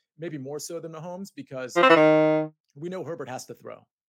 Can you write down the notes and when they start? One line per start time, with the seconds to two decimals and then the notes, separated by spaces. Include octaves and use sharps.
1.76 F3
1.83 C4
1.89 E3
1.96 D#3